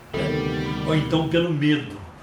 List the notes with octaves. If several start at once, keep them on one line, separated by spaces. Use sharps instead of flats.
D2 C3 D#3 G3 B3 A4